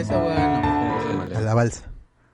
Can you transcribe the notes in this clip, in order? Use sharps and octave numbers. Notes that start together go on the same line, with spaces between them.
D2 E5
D2 F#5
D2 A5
D3 B5